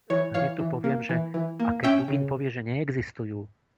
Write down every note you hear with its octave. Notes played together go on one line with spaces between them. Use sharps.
E3 C#5
E3 C#5 F5
E3
A#3
E3
E3
A#3
C#4 E5 G5
C#3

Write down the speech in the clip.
hneď tu poviem, že a keď Dugin povie, že neexistujú